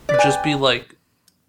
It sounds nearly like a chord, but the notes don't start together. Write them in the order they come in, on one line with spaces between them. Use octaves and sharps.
D5 B4 G#5 G5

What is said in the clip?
just be like